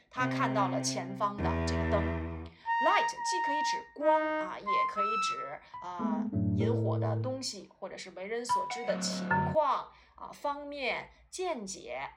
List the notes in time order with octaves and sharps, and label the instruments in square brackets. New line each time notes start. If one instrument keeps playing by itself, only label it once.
[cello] C3
E2
[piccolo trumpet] A#5
A#5
D#4
C6
E6
[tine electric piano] B5
G#3 A3 B3
F#2 A2 F#3 A3 D4
A2 A4 A#4
[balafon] B5
[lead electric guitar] F#5
A2 F#3
[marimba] F#2 D3